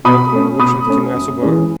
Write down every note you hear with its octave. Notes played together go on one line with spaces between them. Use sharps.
B2 B5 D#6
A3 C#4
B2 B5 D#6
A3 C#4
F#2
E3 G#3 C#4